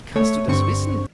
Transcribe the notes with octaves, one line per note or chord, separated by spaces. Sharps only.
A3 C#5
G2 D3 C4 C#6